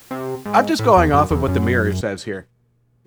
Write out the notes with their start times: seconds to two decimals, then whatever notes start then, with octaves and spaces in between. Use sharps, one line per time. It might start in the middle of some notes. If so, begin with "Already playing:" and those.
0.11 C3
0.45 G#2
0.79 A2
0.97 E2
1.14 F#2
1.31 E2
1.48 F#2